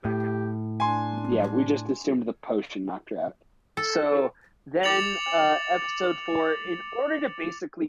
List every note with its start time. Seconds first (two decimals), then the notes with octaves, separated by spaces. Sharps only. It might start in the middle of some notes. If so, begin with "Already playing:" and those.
0.05 A2 G4
0.80 D4 G#5 C6
3.77 A4
4.83 D6 A6 C#7 F7 F#7